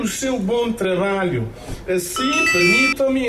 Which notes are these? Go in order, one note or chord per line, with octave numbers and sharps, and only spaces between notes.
E6
E7
B6
D7